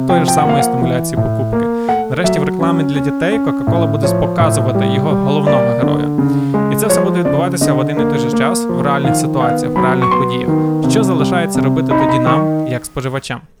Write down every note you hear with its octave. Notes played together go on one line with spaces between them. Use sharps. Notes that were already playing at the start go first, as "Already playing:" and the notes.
Already playing: C3
F3 G5
G5
F#5
A#3 F5
F#5
E3
A2
A#3
A3 F#5
F#3 E5
C#4
C#4
C#4
A2
F3 C#5
A2
G3
G3
A#3 D5
D3
C#3
G#3
F3 C#5
C#3 D5
D3 D#5
A#3
A#3
F3
D#3 F5
B3 F5
F#3 B5
C#6
B3 C6
D#3
C3
G3
C3
D#4 B5
A#5
B5
D#3 C#6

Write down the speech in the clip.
тої ж самої стимуляції покупки. Нарешті в рекламі для дітей Кока-Кола буде показувати його головного героя. І це все буде відбуватися в один і той же час в реальних ситуаціях, в реальних подіях. Що залишається робити тоді нам, як споживачам?